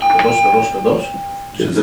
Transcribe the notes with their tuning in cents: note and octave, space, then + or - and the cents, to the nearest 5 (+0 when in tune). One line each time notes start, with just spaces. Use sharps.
G5 +30